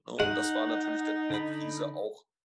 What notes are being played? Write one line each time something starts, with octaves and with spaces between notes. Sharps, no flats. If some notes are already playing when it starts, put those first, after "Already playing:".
G#3 D#4 F#5
D3 B5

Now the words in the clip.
Ne? Und das war natürlich dann in der Krise auch